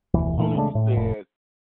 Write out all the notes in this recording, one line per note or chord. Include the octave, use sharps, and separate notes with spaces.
F1 D2 B2 E3
A#2 E3 A3
C#3 G#3 A3 D4
A2
F1 A2